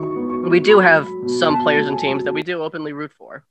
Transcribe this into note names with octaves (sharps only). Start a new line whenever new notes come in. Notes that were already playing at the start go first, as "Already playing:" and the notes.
Already playing: D#3 F#3 E4 C#6
B3
C#6
F#3
A3 B5
F#3
B2
B2 A5
A3
G#5
F#3